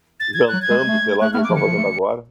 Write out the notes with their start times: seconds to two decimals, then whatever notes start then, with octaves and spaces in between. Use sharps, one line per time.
0.20 A6
0.34 G#6
0.48 F#3 F#6
0.62 G#6
0.71 G#3
0.88 A3
1.21 A3 F#6
1.33 B3 F6
1.38 A3
1.44 D6
1.50 F3
1.55 D3 C#7
1.67 F3
1.78 A3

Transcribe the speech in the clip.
jantando, sei lá o que eles estão fazendo agora.